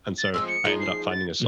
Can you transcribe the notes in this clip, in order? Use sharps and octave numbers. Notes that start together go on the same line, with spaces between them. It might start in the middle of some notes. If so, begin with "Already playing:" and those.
A6
F3 G#3 C4 E6
C#7
F3 G#3 D#4
C7
A6